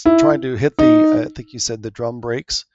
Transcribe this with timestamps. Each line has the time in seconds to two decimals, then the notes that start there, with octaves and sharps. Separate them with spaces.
0.06 E4
0.79 D#4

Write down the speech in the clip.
trying to hit the I think you said the drum brakes.